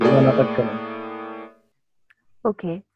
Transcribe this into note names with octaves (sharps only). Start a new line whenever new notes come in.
A2 A3 A#3 G#4 D5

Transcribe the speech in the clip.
y a eu un impact quand même. Ok,